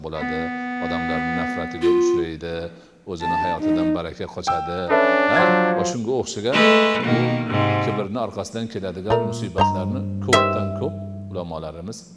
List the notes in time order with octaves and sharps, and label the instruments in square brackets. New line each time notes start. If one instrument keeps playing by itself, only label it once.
[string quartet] B3
[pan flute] F4
[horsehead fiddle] A5
D#4
[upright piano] G5 E6
[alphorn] C#4 [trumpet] D4 [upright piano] A4 B4 E5
[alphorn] F3 [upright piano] F#3 C5 G#6
[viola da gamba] G#3 A3 B4
B2 D#3 A#3
G#2 C3
[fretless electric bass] A#2 [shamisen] A3 A#4
[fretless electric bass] G2 [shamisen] C5 D#5 A#5
[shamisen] D#3 G3 C5 [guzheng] E5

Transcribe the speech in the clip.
bo'ladi odamlarni nafratiga uchraydi o'zini hayotidan baraka qochadi. Ha? Va shunga o'xshagan bu kibrni orqasidan keladigan musibatlarni ko'pdan ko'p ulamolarimiz